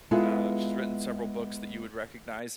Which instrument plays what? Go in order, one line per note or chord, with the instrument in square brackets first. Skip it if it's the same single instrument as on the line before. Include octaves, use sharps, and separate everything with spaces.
[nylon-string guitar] G#3 B3 E4 F4 G#4 A4